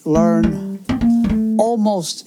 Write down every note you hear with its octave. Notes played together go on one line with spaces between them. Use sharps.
A3
G3
C4
A#3
G3
A3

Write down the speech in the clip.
learn almost